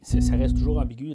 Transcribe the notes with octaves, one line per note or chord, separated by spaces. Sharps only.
E1 A#1 B3